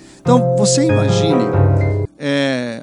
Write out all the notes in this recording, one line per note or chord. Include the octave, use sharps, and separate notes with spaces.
C3 F3
G#2 G#3 G#6 D#7
F3 G3
C#4 D#4 E4 F#4 G4 B4
C#2 G2
C7